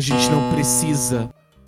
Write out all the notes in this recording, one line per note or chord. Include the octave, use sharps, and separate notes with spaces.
B2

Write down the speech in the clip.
gente não precisa